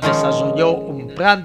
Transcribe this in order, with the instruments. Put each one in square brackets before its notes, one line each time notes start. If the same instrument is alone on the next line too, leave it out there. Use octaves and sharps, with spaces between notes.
[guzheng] D#3 F3 G#3 C#4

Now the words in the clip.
desarrolló un plan